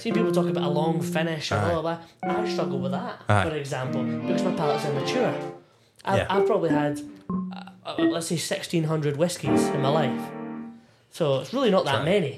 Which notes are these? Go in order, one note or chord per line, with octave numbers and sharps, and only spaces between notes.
F3
F#3 F4 F#5
A#2 D#3
G#3 B3 D4 F4
D3 A3 G4 A4
D3 F3 C4
G4
D4
F#3
E4
D#3 G3 A3 A#3 C#4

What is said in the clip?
See people talk about a long finish and Aye. all of that. I struggle with that, Aye. for example, because my palate's immature. I've, Yeah. I've probably had, uh, uh, let's say, sixteen hundred whiskies in my life. So it's really not that many.